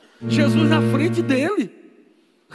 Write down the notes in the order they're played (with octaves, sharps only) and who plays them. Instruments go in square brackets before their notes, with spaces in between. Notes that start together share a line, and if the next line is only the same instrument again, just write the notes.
[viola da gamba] A#2 A3 A#3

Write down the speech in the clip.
Jesus na frente dele.